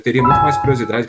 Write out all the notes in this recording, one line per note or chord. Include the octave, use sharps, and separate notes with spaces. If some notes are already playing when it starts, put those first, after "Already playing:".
B5
E6
G#5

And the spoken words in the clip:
teria muito mais curiosidade